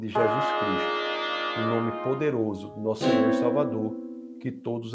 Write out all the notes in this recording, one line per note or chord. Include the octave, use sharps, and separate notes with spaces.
G#3 A#3 C4 D4 D#4 F4
B3 C4 E4 C#5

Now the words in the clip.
de Jesus Cristo, no nome poderoso do nosso Senhor e Salvador, que todos